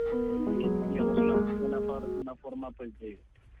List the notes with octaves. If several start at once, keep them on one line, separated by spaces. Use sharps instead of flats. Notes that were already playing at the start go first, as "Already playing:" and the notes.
Already playing: A#4
B3
B3
D#4
G#3 E4
F#4
F#3 G#4
G#3
A#3
A#3
G#3
G#4
F#4